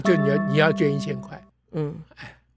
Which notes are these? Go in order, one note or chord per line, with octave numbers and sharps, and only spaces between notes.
G3 E5 C#6 E6 A6